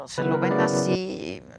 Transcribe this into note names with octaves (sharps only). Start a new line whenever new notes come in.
C#3 F#3 B3 E4 B4
A#4
C#3 F#3 B3 E4 D5